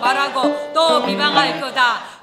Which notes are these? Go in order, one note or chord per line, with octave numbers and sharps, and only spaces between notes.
G4
D4
B3
G3 A#3 B5
E3 D#4 G#5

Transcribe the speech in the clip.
말하고 또 비방할 거다.